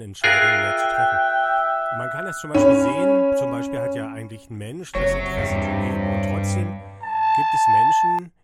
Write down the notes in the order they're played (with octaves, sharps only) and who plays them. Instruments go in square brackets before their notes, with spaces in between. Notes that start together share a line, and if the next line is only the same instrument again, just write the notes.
[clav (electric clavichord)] F4 G#4 A#4 [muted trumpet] E5 [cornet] G5 [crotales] F#6
[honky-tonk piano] C#4 B5
[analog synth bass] F#1 [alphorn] C3 [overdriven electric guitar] F#3 [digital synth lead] C#5
[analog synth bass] E2 [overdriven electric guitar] G2
[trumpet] A5